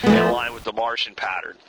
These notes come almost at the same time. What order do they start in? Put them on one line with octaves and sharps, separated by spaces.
B3 G#3 E3 A3 F3